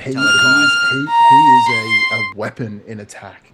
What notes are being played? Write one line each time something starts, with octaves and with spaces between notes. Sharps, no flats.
F6
A#5
C6